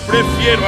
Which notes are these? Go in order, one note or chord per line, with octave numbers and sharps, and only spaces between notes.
C#2 C#3 F#3 B3 C6
C#6